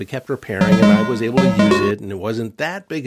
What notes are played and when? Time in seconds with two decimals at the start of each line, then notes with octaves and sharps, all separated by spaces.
0.61 F#3
0.72 F#3
0.82 G#3
1.37 F#3
1.59 G#3
1.71 F#4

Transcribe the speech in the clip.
It kept repairing, and I was able to use it, and it wasn't that big